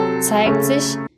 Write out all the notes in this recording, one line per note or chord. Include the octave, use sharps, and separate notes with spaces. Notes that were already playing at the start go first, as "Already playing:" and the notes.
Already playing: C3 F#3 C4 A4
C#3 A3 C#4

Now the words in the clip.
zeigt sich,